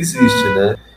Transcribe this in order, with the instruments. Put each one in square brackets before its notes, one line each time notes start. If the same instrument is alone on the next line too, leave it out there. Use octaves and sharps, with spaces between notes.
[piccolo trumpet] B4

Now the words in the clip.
existe, né?